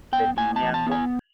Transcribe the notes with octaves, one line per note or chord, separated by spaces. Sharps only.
B3 G5
A2 G#5
A5
E3
A5
B3 G#5